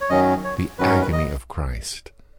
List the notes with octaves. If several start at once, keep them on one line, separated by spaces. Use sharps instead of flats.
C#5
F#2 D#3 F#3 C#4 D#5
C#5
F#2 D#3 F#3 C#4 B4
A#4
B4
D#5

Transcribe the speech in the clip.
the agony of Christ,